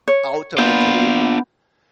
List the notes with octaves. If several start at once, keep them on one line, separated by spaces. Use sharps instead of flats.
C#5
A#3 B3 D4 F4 E6 G6